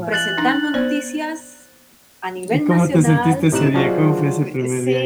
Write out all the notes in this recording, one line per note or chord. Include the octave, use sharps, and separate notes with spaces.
F#6 A6 F#7
D4 D#4
B3 C5 D5
F#2
A2 C3 D#4 F#6 E7
F#3 G#3 D4 F4 F#4 C5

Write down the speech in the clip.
Wow. presentando noticias a ¿Y nivel cómo te nacional. sentiste ese día? ¿Cómo fue ese primer Sí, día?